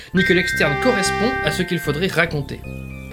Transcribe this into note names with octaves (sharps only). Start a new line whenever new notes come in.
G6 A#6 C7
G4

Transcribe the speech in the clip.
ni que l'externe correspond à ce qu'il faudrait raconter.